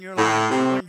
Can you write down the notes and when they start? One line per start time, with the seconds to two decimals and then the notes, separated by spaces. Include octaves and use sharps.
0.17 A2
0.49 C3